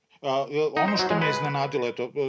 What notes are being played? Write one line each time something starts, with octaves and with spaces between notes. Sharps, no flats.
D#4
C5
F#3
G#3
B4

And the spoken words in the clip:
A, ono što me iznenadilo, eto,